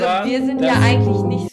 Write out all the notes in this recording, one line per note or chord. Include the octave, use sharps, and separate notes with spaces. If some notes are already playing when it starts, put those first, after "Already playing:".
C4
C4
C4
G#2
G#2
G3
F3